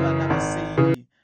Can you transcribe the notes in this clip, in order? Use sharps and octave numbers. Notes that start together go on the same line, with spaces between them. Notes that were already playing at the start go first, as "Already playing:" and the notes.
Already playing: F#2 C#3 E3
G#1
C#3 E3